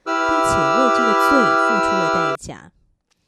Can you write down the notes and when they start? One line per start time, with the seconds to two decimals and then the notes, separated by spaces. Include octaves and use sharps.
0.06 E4 G4 B4 D6 E6 F6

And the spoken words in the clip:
并且为这个罪付出了代价。